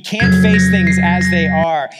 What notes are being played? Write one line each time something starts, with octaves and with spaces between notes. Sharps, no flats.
F2 C#3 F#3 G#6
A#6
C7
A#6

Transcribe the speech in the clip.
can't face things as they are.